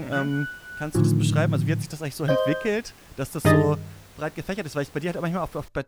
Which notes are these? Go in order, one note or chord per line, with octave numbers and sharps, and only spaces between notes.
F#6
A2 D3 D#3 F3
C5 D#5 G6
G2 D#3 G#4 D#5 A6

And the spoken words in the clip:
Mhm. Ähm, kannst du das beschreiben? Also wie hat sich das eigentlich so entwickelt, dass das so breit gefächert ist, weil ich bei dir halt manchmal auf, auf,